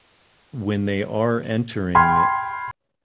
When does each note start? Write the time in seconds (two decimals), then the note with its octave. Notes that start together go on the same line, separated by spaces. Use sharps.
1.95 G5 B5 C6 F6 G#6